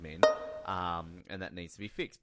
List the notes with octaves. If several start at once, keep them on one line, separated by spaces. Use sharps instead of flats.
D#5